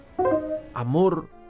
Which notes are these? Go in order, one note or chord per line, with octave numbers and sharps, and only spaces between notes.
F#4
C5
D#4